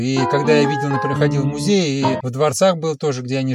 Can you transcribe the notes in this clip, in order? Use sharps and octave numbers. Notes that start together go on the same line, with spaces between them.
F4 G4 B4
A#3 D4 F4
G#4
G#4 C5
D2 D3
B1 A2 E4 C5 D#5 A#5